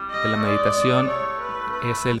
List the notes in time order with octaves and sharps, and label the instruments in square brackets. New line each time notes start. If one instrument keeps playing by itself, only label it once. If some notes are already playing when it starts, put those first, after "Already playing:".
Already playing: [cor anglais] G3
[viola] D#5
[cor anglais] A3
[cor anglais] G#3 [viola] D5
[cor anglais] A3 [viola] C#5
[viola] B4
B4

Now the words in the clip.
de la meditación, es el